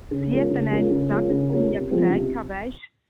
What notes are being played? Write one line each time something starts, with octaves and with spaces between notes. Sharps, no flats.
C#3
G#3 C#4 F4 A#4
C#3
G#3 C#4 F4 A#4
C#3
G#3 C#4 F4 A#4
C#3
G#3 C#4 F4 A#4
C3
F3 G#3 C4 F4
C3